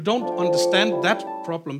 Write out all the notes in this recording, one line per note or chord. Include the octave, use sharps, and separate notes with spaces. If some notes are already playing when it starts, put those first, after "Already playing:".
F3 A3 D4 F4 F5
G5
A5
C#6
G3 C#4 E4
A5